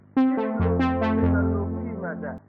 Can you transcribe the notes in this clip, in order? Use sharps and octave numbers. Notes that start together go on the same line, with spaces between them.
C4
A3
F2
C4
A3
F2